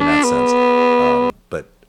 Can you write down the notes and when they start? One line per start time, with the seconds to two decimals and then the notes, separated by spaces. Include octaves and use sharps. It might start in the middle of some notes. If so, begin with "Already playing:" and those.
Already playing: D4
0.24 B3